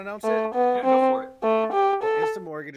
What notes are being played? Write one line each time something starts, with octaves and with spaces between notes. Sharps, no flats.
A3
B3
C4
A3
G4
A4